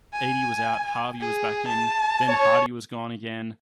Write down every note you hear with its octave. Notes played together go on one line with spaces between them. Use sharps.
G#5
G#4
A5
C#5